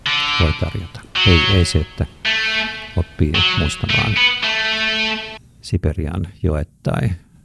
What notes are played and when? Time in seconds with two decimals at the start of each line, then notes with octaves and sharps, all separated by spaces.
0.07 D3
1.16 F#3
2.25 A3
3.35 F#3
3.90 A3
4.17 B3
4.44 A3